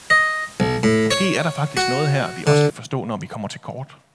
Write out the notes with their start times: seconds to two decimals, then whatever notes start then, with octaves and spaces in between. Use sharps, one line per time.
0.10 D#5
0.60 B1
0.83 A2
1.11 C#5
1.77 F#4
2.47 D3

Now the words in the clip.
Måske er der faktisk noget her, vi også skal forstå, når vi kommer til kort